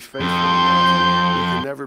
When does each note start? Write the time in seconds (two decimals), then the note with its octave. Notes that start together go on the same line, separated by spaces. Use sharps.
0.20 F2 C6 G6